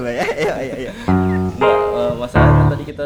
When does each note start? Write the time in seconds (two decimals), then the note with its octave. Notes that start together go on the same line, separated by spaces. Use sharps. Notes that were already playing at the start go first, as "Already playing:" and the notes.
1.08 F#2
1.61 G#4 A#4 C5 D#5
2.35 D2 A2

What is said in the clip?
boleh. Ya ayo ayo ayo Enggak, eh, masalahnya kan tadi kita